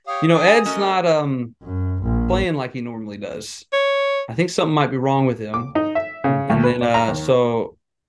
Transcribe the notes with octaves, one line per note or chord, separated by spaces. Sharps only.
G4 C#5 F5 D#6
D4 G5 D#6
G#5
A3 C#4 F#4 A#4 D#5
F#2
A#1
C#5
D6
D#4
E5
C#3
D2
B4
D5
A#5
D#2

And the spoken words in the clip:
you know ed's not um playing like he normally does. I think something might be wrong with him. Hmm. and then uh so